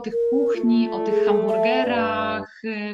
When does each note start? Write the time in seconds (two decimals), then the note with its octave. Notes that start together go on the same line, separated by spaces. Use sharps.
0.12 A#4
0.56 A3 F4
1.08 G#4
1.49 E5
1.83 G2 B4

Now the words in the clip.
tych kuchni, o tych hamburgerach